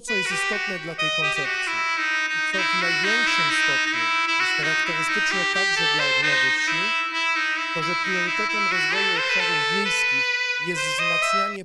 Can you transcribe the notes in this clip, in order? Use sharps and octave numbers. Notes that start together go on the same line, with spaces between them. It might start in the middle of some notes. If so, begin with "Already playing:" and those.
B4
F#4
G4
F#4
D#5
G4
G4
F#4
E4
D#4
D#4
D#4
E4
F#4
D#4
E4
D#4
D#4
E4
E4
F#4
D#4
E4
D#4
G4
G4
A4
C5
D#4
D#4
E4
E4
D#4
E4
E4
D#4
E4
E4
F#4
A4
C5
B4
A4
B4
C5
D#5
E5